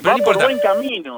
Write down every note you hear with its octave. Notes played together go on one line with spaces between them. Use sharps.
D5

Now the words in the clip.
Pero va no importa. por buen camino.